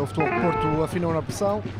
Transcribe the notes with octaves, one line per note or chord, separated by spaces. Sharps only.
G#4
F#4
F4
A#3
A4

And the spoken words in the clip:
O futebol Porto afinou na pressão,